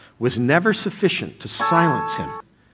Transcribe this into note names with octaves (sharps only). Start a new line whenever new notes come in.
A4 G#5 C#6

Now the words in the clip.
was never sufficient to silence him.